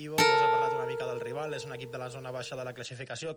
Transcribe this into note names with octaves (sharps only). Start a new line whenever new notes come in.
A4 A#4